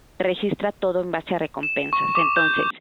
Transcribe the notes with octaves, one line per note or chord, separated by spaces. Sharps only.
E7
C#6
D6
G6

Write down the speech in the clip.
registra todo en base a recompensas. Entonces,